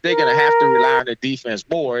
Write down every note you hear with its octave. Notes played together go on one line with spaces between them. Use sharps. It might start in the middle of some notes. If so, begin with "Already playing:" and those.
A#4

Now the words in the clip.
They're going to have to rely on the defense more.